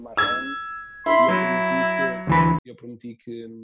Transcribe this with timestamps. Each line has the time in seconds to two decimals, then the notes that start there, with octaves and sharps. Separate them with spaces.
0.17 E6 G#6
1.06 E4 B5 C6
1.28 F#3 E4
2.27 D2 E3 B5